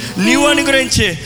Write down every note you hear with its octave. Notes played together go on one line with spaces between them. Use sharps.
E4